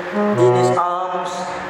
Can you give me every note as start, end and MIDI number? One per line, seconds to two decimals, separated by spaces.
0.14 0.33 56
0.34 0.72 47